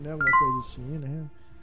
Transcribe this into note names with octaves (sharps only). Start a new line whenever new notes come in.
F6
B6
C6